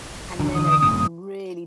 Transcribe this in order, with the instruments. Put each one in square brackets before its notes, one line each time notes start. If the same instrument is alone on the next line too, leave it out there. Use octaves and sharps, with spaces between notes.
[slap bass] D3 E3 D4
[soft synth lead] D#6
[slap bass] F#2 A2 C4